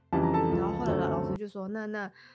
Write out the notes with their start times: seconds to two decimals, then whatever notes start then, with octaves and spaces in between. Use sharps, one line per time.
0.13 F2 C#3 E3 G3 A5
0.23 A#5
0.34 A4 A5
0.50 C#2 C#3 F3
0.87 F#2 D3 F#3 A3 C4